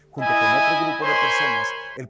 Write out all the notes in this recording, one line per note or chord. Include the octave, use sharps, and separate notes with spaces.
E4 D#5 G#5
A#4 C5 C#5 G#5 B5 C6